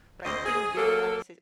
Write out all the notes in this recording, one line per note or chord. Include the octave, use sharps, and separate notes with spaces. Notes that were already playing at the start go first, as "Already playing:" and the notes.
D2 C4 C5 D#5
G#4
F#3 A#3 A4